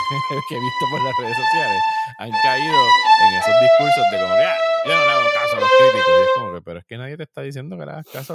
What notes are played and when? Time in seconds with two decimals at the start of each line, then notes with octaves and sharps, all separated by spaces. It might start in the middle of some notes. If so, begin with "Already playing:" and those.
Already playing: C6
0.54 B5
1.26 A5
2.35 A5
2.71 B5
3.06 A5
3.43 E5
3.80 F5
4.15 E5
4.87 D5
5.60 C5
5.97 C5